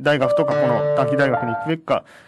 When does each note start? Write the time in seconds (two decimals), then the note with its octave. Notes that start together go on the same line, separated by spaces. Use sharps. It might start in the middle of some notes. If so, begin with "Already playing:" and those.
0.22 D5
0.51 D3
1.34 F5 A5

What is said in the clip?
大学とかこの短期大学に行くべきか、